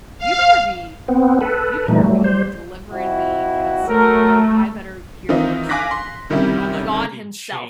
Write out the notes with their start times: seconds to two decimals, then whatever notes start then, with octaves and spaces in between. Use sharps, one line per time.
0.18 F5
1.08 B3 C4
1.41 A4 B4
1.88 A#2 E3 G3 A3 D#4
2.04 F#3 G3 A3
2.24 G3 C5
2.90 F2 E4 F#4
3.86 F#3 A3 A#4
5.29 D#3 E3 C4 D#4 F4
5.69 F5 G#5 D6 F#6 A#6 B6
5.91 C6
6.30 C3 D#3 G3 C#4 E4 G4